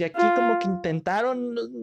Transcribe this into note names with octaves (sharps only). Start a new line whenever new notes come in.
F4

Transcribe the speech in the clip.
Y aquí como que intentaron